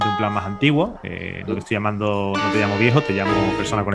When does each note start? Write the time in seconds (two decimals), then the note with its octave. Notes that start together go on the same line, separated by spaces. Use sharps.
0.01 G#4
2.35 D4 A#4 A5 D6 F#6
3.25 A1 D#4 E4 G#4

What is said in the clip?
de un plan más antiguo, eh, no te estoy llamando, no te llamo viejo, te llamo persona con